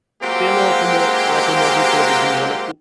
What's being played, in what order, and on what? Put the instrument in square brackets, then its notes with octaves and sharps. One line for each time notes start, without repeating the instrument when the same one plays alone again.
[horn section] F#3 G#3 A#3 C4 F4 G4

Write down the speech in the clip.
pelo Automó o Automóvel Clube de Mônaco